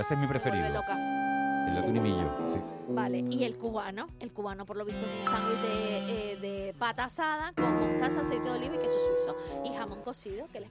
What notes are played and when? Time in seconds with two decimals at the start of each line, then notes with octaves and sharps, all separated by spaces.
0.01 G#4
0.42 G5
0.90 C#2
1.75 D2
1.95 A3 C4
2.39 E2
2.88 B2
4.89 F3 G3 C4 C5
5.27 E6
7.57 D#2 D#3 F3
8.73 B4
9.50 C#3